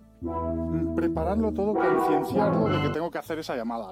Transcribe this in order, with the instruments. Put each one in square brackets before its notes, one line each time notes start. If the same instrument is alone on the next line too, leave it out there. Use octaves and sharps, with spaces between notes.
[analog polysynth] E2 E4
D#2
E4 F#4 G4 A#4 B4
G#2 B2 E3 F3 C4 C#4
G1 D3 C6 E6 F#6